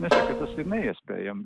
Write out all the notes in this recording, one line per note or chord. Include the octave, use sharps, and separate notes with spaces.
A#3 C5 D5